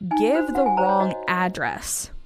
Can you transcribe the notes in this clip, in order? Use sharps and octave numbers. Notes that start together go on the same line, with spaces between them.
D#4 G#5
F#4 C5
F#4 F#5
G#5
C5 A#5
C#5
F#4 D#5